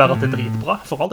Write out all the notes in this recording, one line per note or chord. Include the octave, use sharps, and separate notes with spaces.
F3
A2
C3
A2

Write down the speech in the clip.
være at det er dritbra, for all